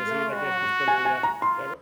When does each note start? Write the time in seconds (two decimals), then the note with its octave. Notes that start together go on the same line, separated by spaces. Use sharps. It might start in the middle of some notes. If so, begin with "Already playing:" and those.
Already playing: F4
0.33 F#4
0.88 G#5
1.05 G#5
1.23 A#5
1.42 F4 C6